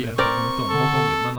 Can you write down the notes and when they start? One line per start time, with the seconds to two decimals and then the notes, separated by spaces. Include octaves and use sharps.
0.18 C4 A#4 D5 C#6
0.70 D3 A4